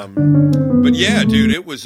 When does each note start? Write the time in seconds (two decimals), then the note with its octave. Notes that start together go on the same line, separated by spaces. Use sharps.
0.17 G2 D3 D4
0.35 C#4
0.52 C4
0.70 F#2 D#3 B3
0.88 A#3
1.07 G#3
1.24 E2 B2 A3